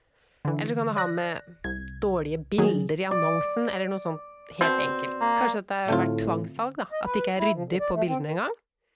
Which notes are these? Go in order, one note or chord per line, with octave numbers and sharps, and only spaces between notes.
D3 E3
D5 F#6 A#6
C2 G#6
D#3 F#3 G#4
D5
B2 C4
A#3
A2 D3 A3 C4 F4 C5
D#5
B4
E4
F3
D3
D5
A3
C4
D#3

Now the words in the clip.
Eller så kan det ha med dårlige bilder i annonsen, eller noe sånt helt enkelt. Kanskje at det har vært tvangssalg, da, at det ikke er ryddig på bildene engang.